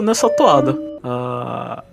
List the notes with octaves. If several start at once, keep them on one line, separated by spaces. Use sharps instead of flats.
D5
D5
D4
D#4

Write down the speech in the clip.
nessa toada. Ah,